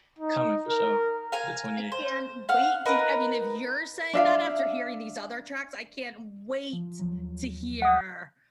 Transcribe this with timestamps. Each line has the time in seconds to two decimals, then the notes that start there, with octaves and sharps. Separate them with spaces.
0.19 D#4
0.67 A#4
1.32 F5 G#5 A#5
1.92 C5
2.49 F5 F#5 F6
2.86 D#4 A#4 B4
4.13 D4 E5 F5
6.73 F3
6.99 D#2 F3 F#3
7.82 F#5 D#6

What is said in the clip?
coming for sure the 28th. I can't wait to, I mean, if you're saying that after hearing these other tracks, I can't wait to hear